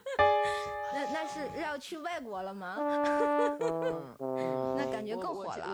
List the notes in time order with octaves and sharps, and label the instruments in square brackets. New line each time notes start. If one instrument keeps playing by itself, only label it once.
[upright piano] G#4 D5
[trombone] D4
E3
C3